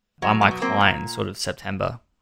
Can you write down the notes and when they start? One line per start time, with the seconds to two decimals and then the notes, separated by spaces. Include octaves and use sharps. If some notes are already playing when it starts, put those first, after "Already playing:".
0.22 F#3
0.41 A3 B3
0.51 B2
0.62 A#3 C4
0.81 A#2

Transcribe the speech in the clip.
by my client in sort of September.